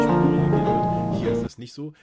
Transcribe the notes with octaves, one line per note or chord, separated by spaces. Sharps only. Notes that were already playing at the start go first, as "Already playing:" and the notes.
Already playing: D3 A#3 A#4
F3
D3
D2
C2 G#3 G#4
A#2 G#3 G#4
F3
A#2
G#1 G3 G4
A#3 A#4